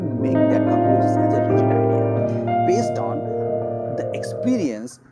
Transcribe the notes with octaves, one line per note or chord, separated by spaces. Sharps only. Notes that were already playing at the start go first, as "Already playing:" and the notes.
Already playing: A2 G3 C4 D#4
A2 G3 C4
D#4
D4
F4
A2 G3 C4 D#4
F4
D#4
D#4
A2 G3 C4 G4
A#4
D5
D5
A#2 G3 A#3 D#5
F5
A#2 G3 A#3 D#5
D5
A4
A#4
A#2 G3 A#3 D#5
D5
D5
C5
A#2 G3 A#3 D5
D#5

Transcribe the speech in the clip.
make that conclusions as a rigid idea based on the experience